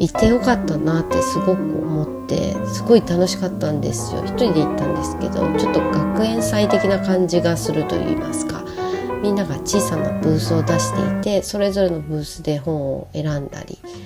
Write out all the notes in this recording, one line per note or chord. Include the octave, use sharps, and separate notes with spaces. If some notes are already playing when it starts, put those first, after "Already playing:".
C4 E5
G3
D#3
F#2
C4 C5
G3
D#3
F#2
C4
G3
A2 C5
A1
C4
G3
A2
A1
E2
F#4
G3 G4
A4
D#3 B4
F#4
E2 D#5
C5
E2
G3
D#3 B4
A4
E2 B4
C5
G3
E3
A2 D#5
D#5
A1
E5
G3
E3
A2 D#5
A1
A4
F#2 F#4
E4
B3 D#4
E4
E3 D#4
F#2
F#2 F#4
G4
B3
B4
E3
F#2
A1 C5
G3 D#5
A2
A1
A1 C5
G3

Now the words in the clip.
行ってよかったなってすごく思ってすごい楽しかったんですよ。一人で行ったんですけどちょっと学園祭的な感じがすると言いますか。みんなが小さなブースを出していてそれぞれのブースで本を選んだり